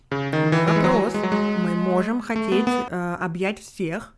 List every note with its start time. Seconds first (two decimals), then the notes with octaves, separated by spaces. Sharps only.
0.11 C#3
0.33 D#3
0.52 E3
0.68 E3
0.76 G#3
0.84 F#3
1.14 G#3
1.23 F#3
1.32 G#3
2.36 A3
2.52 B3
2.67 B3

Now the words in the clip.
Не вопрос. Мы можем хотеть э, объять всех,